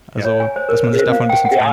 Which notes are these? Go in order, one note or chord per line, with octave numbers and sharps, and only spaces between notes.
C#5
G#5
C5
A#4
B4
C5
F5
G5
F#5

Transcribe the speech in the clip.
Also, ja. dass man sich davon ein bisschen frei ja.